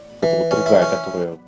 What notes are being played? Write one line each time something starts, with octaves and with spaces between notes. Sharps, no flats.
E3
C#4
E4
C#4